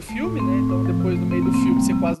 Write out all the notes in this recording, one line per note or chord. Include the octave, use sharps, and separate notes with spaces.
A3
A2
A3 C4
A2
A2
F3
C3
A3
C3 C4
A#3
C3
C4
A3 A#3
G3
C3